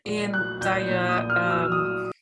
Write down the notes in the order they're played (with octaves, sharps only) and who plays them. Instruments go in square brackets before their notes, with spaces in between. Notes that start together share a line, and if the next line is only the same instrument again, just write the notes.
[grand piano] A#1
F#3 F#6
A#1 G6
A#2 G6
D#6
A#1
F6
F#3
E6
F#3 D#6